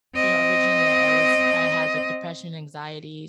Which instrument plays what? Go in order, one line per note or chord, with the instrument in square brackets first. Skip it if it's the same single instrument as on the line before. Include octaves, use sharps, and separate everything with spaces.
[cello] C4 D#5